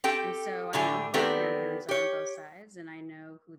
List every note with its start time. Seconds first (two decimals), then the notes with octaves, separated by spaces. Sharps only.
0.04 C4 G4 A4 G5
0.73 A2 D3 D4 E4 G4 G#5
1.14 D#3 B3 C4 G4 A4 D5
1.89 G4 C#5